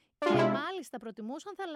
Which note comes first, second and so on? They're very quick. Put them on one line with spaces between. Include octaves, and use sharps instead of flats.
D4 F4 G#3 C3 E4